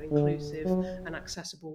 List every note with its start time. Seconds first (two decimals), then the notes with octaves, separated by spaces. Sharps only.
0.11 D3
0.65 F#3